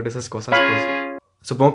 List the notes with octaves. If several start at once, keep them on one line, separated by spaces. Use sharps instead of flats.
C#4 F4 G#4 C#5 F5 B5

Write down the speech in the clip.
en esas cosas, pues, supongo